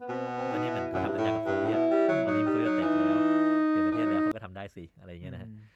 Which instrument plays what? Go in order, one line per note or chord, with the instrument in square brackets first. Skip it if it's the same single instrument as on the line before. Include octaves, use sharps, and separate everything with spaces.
[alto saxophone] B3
[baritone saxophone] B2 [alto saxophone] C4
[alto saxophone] B3
C4
D#4
E4
[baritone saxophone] F#2
G2
A2
G2
A2
[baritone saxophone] B2 [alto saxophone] E4
[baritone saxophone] G3
F#3
[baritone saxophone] F#3 [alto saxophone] D#4
[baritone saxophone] G3
F#3
[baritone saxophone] E3 [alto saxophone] D#4
[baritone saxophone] E3 [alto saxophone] D#4
[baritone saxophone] F#3